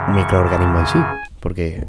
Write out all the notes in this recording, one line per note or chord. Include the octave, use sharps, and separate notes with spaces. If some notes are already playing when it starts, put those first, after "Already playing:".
Already playing: F#2 C#3 E3
C#6
A5
G#5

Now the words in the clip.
un microorganismo en sí, porque,